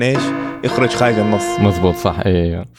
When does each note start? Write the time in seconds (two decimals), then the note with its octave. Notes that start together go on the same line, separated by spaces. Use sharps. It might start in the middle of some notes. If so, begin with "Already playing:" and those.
0.15 A1 C#3
0.68 G1 F4 A#4